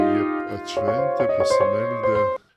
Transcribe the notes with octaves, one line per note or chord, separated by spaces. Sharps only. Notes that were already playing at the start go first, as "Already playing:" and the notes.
Already playing: D#4 F4 G4
C#5
C#5
C5
C#5
D#5
C#5
C5
C#5
C5
C5